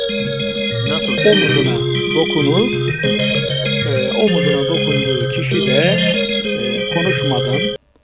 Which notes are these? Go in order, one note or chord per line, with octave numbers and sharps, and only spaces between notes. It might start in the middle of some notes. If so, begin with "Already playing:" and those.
Already playing: A#4 C#5
G#3
C#3
G#3
G#3
A#2
G#3
G#3 C5
D#3 A#4 C#5
G3 D#4 G4
C3 D#4 G4
C3 F4 G#4
C3
G3
G3
G3
C3
G#3
C3
D#3
G#3 G#4 C5
C#3 C5 D#5
C#3 A#4 C#5
C#3 C5 D#5
G#3 A#4 C#5
A#2
G#3
G#3
F3 G#4 C5
C#3
C#3
G#3
C3
C3
C3
C3
G#3 G4 A#4
C#3 A#4 C#5
F3 C5 D#5
G#3 C5 D#5
G#3 A#4 C#5
G#3
G#3 G#4 C5
G#3
G3
D#3
C3
C3
C3
G3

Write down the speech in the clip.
Hmm, nasıl çeker Omuzuna onu? dokunur. E, omuzuna dokunduğu kişi de e, konuşmadan,